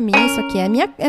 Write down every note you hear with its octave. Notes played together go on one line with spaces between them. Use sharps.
C#4 A#4